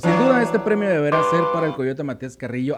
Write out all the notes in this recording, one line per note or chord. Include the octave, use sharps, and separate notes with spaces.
E3 F#3 D4
G2 B4 C6 D6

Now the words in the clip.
Sin duda este premio deberá ser para el Coyote Matías Carrillo.